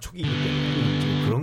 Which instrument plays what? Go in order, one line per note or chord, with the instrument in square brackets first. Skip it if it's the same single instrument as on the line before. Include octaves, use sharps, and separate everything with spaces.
[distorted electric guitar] D3 B3